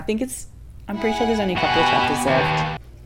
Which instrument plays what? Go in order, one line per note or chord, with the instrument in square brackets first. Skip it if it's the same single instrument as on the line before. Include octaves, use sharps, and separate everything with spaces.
[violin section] E4 G#4 F#5
[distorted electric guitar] B2 F#5 [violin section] G4 G#5 B5
[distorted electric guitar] D#2 [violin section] B4